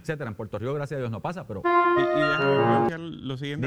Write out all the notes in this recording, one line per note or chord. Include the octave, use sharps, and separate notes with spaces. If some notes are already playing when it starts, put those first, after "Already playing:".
F4
D#5
F6
C#3
A#2